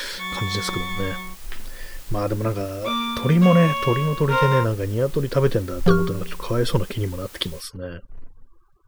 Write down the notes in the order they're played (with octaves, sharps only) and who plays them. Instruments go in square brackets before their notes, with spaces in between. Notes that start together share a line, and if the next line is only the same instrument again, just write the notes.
[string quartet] F#3 C#6 A6
[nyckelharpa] A#3 D6
C#5
A#4 C5
[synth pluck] F3 G4 C#6 F6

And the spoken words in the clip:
感じですけどもね。まあでもなんか、鳥もね、鳥も鳥でね、なんかニワトリ食べてんだって思ってなんかちょっとかわいそうな気にもなってきますね。